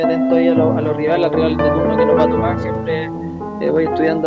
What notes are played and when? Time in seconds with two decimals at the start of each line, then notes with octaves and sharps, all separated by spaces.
0.03 C4 E5
0.30 C4
0.56 A2
0.81 D3
1.07 D3
1.33 E2
1.59 D3 D5
1.78 C5
1.85 A3
1.98 B4
2.11 E2 B4
2.17 A4
2.37 A2
2.63 A2
2.89 E3
3.14 F2
3.40 G#3
3.67 F2
3.86 G#4
3.92 G#3 F4